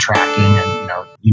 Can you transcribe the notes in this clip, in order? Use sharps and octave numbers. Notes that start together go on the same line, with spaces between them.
D4 A4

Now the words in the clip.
tracking, and you know, you